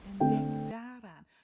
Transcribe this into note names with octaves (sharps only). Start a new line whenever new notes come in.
D3 A3 C4 G5